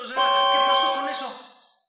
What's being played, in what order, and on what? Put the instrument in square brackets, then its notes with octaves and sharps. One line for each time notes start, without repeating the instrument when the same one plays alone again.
[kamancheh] C#5 G5 [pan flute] C6